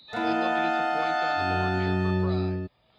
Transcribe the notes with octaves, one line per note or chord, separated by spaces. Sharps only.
A#3 E4 D#5 F5 F#5 A5
F#2